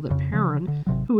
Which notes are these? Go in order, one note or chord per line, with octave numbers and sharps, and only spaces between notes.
F2 C#3
C#3 F3
D3
G#1 C3 F#3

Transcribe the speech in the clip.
that Perrin, who